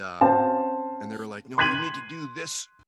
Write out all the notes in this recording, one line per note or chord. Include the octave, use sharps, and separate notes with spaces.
C4 C#4 F#4 C5 F5 A5
C6 F#6 G#6 B6 D#7 F#7